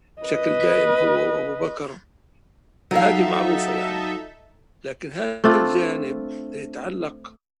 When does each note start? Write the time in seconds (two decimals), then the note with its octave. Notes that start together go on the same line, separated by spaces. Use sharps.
0.22 B4 D#5
2.91 F#3 D#4 A4 E5 F5
5.44 A3 C4 D4 F4